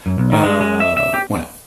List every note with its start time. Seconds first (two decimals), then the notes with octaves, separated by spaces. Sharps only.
0.06 F#2
0.18 B1
0.32 D#3
0.44 G#3
0.61 G#3
0.80 E5
0.97 E5
1.14 G4